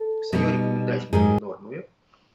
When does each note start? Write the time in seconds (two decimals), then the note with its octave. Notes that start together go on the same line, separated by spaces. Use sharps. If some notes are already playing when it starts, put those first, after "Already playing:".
Already playing: A4
0.32 B2 G3 B3 D#4
1.13 G#2 D#3 G3 G#4